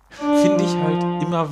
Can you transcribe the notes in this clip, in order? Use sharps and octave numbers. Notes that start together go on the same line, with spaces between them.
D4
F3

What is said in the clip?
finde ich halt immer